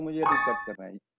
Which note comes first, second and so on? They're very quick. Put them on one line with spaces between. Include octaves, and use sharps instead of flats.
G#5 C#6 D#6 A6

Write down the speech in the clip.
मुझे अभी कट करना है।